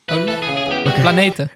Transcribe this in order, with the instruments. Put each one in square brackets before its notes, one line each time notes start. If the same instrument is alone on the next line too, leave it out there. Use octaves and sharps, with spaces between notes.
[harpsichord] E3 [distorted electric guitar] B4
[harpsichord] E3 [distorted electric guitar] A4
[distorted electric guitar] G#4
[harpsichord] C#3
[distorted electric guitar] G#4
[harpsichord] E2
[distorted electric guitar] G4
[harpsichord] G3 [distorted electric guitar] F#4
[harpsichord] G3 [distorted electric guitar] E4